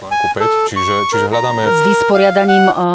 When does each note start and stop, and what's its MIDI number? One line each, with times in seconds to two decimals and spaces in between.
0.11 0.31 80
0.40 0.66 69
0.76 1.11 85
1.13 1.26 70
1.33 1.65 82
1.66 2.09 70
2.15 2.46 77
2.48 2.71 78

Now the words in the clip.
5, čiže, čiže hľadáme... S vysporiadaním